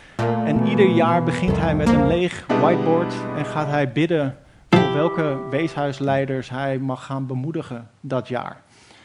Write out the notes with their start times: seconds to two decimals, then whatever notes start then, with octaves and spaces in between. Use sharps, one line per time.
0.19 A#2 A3 A#3
0.56 B2 E3
1.48 C2 F2 D#3 A4
1.86 F3 A#3
2.49 B2 G3 G#3 B3 D4 E4
4.73 F3 E4 G4